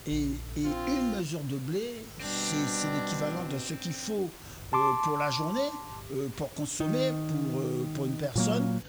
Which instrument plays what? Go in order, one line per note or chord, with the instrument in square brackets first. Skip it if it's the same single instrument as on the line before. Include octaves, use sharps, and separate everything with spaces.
[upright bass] A#1
[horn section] C4 F4
[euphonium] B2 [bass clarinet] G3 [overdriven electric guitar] C4 [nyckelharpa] D4
[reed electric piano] A5 C6 D6
[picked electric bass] D#3
A#2 F#3 A#3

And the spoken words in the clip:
Et, et une mesure de blé, c'est l'équivalent de ce qu'il faut pour la journée, pour consommer, pour, pour une personne.